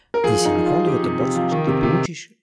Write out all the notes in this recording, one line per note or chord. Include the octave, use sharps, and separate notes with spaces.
A#4
F3 G#4
F3
D#4
F3
F4
F3
F3 G4
C3
C3
F3
D#3
C3
C3